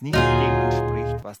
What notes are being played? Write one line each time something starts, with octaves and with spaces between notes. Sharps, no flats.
D2 A#2 F#3 D#4 F4 G#4